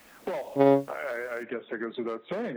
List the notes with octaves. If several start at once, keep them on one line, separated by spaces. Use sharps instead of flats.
C#3